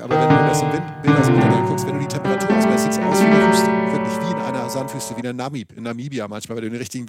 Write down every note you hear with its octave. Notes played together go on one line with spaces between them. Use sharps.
D#3
D3
D3
C3
A#2
A2
F#3
G3
G3
A3
G3
F#3
G3
A3
G3
F#3